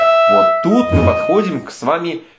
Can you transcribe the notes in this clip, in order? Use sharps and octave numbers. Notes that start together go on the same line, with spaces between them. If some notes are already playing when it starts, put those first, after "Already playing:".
Already playing: E5
D#5